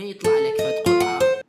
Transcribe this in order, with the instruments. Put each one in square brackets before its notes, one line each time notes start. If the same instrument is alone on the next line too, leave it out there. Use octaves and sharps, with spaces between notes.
[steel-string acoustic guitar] A4
D#5
F4
F#5
C5